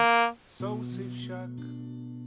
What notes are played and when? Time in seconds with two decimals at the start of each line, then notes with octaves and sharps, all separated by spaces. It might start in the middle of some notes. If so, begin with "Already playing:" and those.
Already playing: A#3